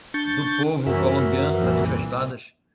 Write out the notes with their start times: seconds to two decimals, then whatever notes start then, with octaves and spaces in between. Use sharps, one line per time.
0.14 D4 C#6 G6 A6
0.87 C2 F#2 E3 C#4 F#4 A#4 E5
1.56 C2 A#2 E3